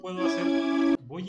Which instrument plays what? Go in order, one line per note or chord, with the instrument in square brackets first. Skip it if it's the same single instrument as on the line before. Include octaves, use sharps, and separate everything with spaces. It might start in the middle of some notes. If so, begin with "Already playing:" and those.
[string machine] C#4 E4 D6 G#6